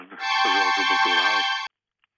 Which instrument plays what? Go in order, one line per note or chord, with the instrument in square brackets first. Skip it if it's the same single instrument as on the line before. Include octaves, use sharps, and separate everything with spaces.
[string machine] G5 A5 C6 C#6 G6